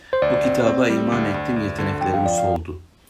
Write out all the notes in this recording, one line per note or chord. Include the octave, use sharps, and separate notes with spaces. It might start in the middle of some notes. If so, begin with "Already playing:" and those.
C5
D2 D5
C4
C4
G3
D2
D2
D2
D3
F2 G5
F5
F3 D5
F5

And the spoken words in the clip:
Bu kitaba iman ettim, yeteneklerim soldu.